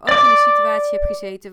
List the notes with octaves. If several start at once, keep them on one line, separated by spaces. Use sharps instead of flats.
D5 D6